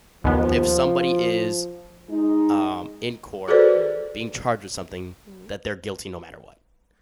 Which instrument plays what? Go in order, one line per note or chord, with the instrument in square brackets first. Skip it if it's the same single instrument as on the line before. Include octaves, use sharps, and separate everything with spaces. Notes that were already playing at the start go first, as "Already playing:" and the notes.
[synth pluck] D#2 B3 [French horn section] F3
[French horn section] G#3 D#4
[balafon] F#4 G#4 A4 B4 C5 D5